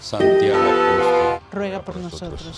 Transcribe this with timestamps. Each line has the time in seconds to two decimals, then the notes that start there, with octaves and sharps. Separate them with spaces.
0.20 G4 D#5
0.52 F3 B3 A4
0.97 B2 B3 F4